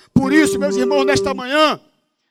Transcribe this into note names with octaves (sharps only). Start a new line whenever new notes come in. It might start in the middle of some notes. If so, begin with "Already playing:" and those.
G3
G3